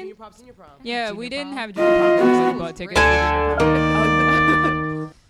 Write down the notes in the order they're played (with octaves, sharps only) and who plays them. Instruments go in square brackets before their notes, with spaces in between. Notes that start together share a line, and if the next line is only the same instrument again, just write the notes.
[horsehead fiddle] F4 D#5
B3 F#4
[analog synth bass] D2 [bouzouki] D3 A4 G#5
[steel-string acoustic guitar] D#3 [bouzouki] A#3 [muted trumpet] D5